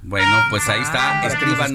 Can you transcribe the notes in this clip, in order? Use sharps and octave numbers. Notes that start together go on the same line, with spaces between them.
A#4
D4
G4
D4